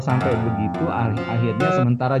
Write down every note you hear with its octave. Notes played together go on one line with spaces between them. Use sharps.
G#2
F#2
F2
F#2
F3
F#3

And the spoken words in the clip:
sampai begitu, akhirnya sementara